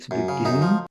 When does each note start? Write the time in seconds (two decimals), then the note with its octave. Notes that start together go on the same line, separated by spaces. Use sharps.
0.11 F#2
0.29 C#3
0.45 F#2 D#4
0.62 F3